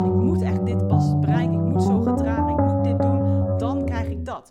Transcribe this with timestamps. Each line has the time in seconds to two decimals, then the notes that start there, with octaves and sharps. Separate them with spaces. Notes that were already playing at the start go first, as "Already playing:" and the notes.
Already playing: G2 F#3
0.08 F#2
0.30 F#2
0.50 G2
0.71 G2
0.91 F#2 D3
1.12 F#2
1.28 D3
1.33 G2 E3
1.54 G2
1.75 F#2 F#3
1.86 G3
1.96 F#2 A#3
2.07 B3
2.16 E2 C#4
2.37 E2 D4
2.58 G2 C#4
2.79 G2
2.99 G2 C#4
3.20 G2
3.41 F#2
3.62 F#2
3.83 E2
4.04 E2